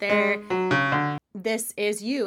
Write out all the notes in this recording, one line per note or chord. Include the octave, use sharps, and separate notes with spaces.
G#3
F#3
C#3
D3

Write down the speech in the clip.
there. This is you.